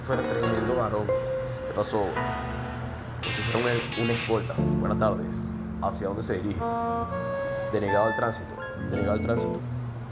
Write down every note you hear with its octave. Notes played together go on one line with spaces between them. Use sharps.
A#3 D#4 G4 F#5
C5
F3 F4 F#4 C5 C#5
G#3
C5
A3 B3 B4 A#5
E3 C4
D2 C3
C#4
B2 E3
D2 F3 A3
A#3
C#5
A5
C5 F6 G#6
F#2 A2 C#3
F2 A3 B3 D4 F6 C#7
F3 A3 A4 B4